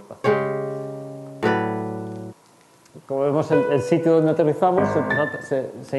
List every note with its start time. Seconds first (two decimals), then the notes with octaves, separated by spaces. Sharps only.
0.24 C#3 G#3 G4 C#5
1.43 A2 F#3 B4 D5
3.52 B4
4.78 G#1
5.10 A6